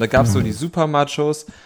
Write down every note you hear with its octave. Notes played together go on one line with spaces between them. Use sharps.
A#2
G2
F2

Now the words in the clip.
Da gab es so die Supermachos